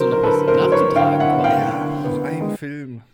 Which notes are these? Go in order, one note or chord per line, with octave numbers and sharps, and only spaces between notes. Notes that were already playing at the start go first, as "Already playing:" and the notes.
Already playing: D3 F#3 A#4 C5
A#4
D3 A4 B4
A#4 C5
F#3
B4 C#5
D3 F5 G5
E5 F#5
B3
F5 G5
D3
B3
G#3